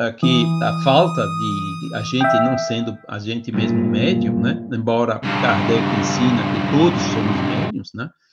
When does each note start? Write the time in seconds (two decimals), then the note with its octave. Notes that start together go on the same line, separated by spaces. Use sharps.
0.23 E3 D#6
2.21 E5 G5
3.54 B1 G2 A#2
5.23 G2 C#3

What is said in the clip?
que a falta de a gente não sendo a gente mesmo médium, né, embora Kardec ensina que todos somos médiums, né,